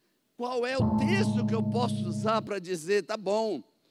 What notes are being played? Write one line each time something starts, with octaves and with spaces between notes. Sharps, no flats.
A2 C#3 G#3 A3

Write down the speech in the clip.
qual é o texto que eu posso usar para dizer, tá bom,